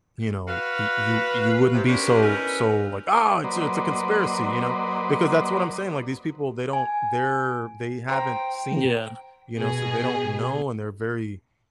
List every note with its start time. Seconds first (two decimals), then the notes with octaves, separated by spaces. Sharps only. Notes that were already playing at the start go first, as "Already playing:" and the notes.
0.48 F#4 B4 F5
1.73 C3
1.88 B3 C#4 D4 G4 A#4 C5
2.23 C#4 D#4 E4 A#4 B4
3.44 F#3 A#3 B4 C5 D5 D#5
6.73 G#5
8.09 C5 G5 A#5
9.58 B2 G#4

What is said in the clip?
you know you you wouldn't be so so like ah it's a, it's a conspiracy you know? Because that's what i'm saying like these people they don't they're they haven't seen it you know? So they don't know and they're very